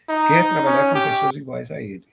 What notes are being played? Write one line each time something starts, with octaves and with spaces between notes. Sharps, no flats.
D#4
C#4
G4